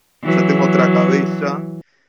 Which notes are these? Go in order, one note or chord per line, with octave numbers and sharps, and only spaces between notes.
E3 F#3